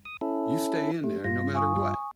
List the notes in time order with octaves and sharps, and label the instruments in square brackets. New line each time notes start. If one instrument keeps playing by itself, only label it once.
[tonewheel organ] D#6
C#4 E4 A4
[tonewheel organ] A3 [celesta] G4
[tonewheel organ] G2 F4 [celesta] A#6
[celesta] G#5 C#6 D#6